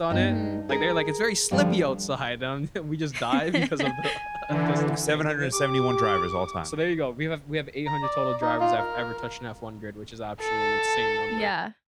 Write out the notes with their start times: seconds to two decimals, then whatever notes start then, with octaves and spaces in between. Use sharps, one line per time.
0.10 G2 D#4
0.69 G#4 A#4
1.51 D3 F3 G3 A#3
3.84 G#5
4.49 D3 E3
5.53 G4 D6
7.86 A#5
8.03 D5
8.42 D#4
8.60 F4
8.78 A#4
10.41 A4